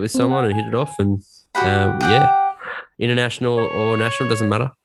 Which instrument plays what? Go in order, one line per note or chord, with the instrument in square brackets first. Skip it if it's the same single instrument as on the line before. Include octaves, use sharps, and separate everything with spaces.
[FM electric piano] C4
F#5
G#5
[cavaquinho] F#4 G4 F#5 B5
G4 F#5 G5
[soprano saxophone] C#5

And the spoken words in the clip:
with someone and hit it off. And uh, yeah, international or national doesn't matter.